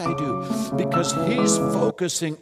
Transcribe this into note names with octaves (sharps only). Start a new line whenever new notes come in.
C#3 D6
F#3
A3
C#3
C#3 E6
E3
G#3 D6
C#3